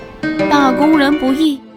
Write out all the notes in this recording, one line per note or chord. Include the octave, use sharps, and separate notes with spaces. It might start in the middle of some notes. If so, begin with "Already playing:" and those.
D#4
G3
F#4
F5
F#4
D5
G#4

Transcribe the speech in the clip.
打工人不易，